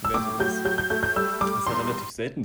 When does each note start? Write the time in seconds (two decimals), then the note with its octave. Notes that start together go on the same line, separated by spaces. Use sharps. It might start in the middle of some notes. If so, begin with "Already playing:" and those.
0.05 E6
0.14 A2 D6
0.40 F#3 G6
0.65 F#3 G6
0.78 G6
0.90 A3 G6
1.03 G6
1.16 G3 E6
1.41 G3 D6
1.67 E2 C6